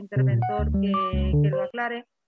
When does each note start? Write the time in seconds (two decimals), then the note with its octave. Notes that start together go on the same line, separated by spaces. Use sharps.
0.16 C3
0.30 A#2
0.42 F#5
0.59 D2
0.74 G3
0.94 D6
1.13 C#2
1.33 D3
1.53 C5